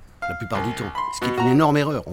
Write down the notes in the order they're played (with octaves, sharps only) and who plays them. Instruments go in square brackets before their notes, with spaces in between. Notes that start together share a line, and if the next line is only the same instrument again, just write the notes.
[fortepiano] F5
C2
B5 C6
B2 B3
F#4 A#5